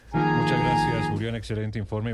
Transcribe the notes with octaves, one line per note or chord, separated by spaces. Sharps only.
D#3 F3 A#3 G#4 G#5 A#5